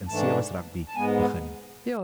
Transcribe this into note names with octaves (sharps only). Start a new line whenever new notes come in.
G#2 E3 A3 D4 A5
A5
G#2 G#3 B3 G#5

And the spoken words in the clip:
in sewees rugby begin? Ja,